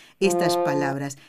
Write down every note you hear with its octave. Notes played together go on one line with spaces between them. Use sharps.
F3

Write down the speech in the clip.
estas palabras?